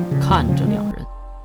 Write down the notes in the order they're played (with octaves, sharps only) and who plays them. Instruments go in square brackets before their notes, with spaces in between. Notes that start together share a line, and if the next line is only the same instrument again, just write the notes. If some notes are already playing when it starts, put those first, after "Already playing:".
Already playing: [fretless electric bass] F3
C#3
D#2 F3
C#3 F3
G#3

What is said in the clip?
看着两人。